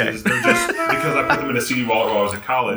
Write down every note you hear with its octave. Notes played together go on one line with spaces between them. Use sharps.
F4
E4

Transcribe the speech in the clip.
okay. They're just because I put them in a CD wallet while I was in college.